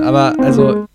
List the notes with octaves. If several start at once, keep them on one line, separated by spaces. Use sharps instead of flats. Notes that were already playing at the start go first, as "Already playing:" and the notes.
Already playing: D#4
C4
A#3
G#3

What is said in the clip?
Aber also,